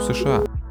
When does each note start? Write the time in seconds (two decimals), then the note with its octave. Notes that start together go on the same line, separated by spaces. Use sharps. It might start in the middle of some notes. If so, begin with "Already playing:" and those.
Already playing: G#3 B3
0.19 F#4
0.24 G#4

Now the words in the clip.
США.